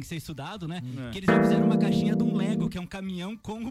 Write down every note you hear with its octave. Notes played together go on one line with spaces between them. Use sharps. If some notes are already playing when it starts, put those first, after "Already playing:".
E3 G3 A3 A#3